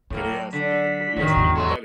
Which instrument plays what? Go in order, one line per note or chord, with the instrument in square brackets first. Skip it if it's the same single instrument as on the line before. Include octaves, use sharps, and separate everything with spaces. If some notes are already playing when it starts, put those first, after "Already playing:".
[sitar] A2 A#3 [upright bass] F#3
[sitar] D3 [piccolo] B6
[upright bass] A1 F#2 [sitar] D#3 F#3
[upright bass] E2 G#2 [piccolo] A#5
[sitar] F#3 G#3 A3 [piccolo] C6